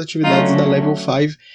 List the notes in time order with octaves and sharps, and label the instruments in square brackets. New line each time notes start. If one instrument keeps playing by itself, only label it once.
[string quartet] D3 F#3 A3 C#4 D#4 F4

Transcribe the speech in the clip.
atividades da Level 5